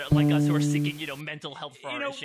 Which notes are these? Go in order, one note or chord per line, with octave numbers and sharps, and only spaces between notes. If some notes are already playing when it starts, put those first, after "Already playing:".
D3